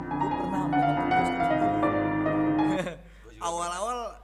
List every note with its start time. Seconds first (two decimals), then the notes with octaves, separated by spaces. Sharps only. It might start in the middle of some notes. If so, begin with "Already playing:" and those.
Already playing: F2 D3
0.11 D3 G#5
0.21 A#5
0.31 F2 G#5
0.54 D3
0.73 D3 F#5
0.82 F5
0.97 F2
1.11 F#5
1.18 F2
1.40 D#3 F5
1.50 D#5
1.61 G#2 F5
1.82 G#2 D5
2.05 D#3
2.26 D#3 D#5
2.47 D#3
2.59 G#5